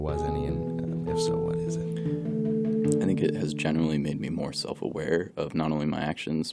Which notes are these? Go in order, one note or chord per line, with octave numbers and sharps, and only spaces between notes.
B2 G#4
B3
E3
B3
E3
E3 A4
E3
E3
E3
A3
D3
A3
A3
A3
D3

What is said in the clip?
was any, and um, if so, what is it? I think it has generally made me more self aware of not only my actions,